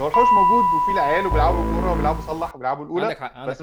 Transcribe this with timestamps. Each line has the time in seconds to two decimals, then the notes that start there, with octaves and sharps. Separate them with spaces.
0.14 B5
1.31 A1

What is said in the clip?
هو الحوش موجود وفي العيال وبيلعبوا كورة وبيلعبوا صلح وبيلعبوا الأولى عندك حق عندك بس